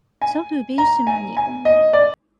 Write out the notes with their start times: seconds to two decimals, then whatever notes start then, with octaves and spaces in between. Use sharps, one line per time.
0.21 G#5
0.78 A#5
1.07 G#5
1.37 G#5
1.65 D#5
1.93 D5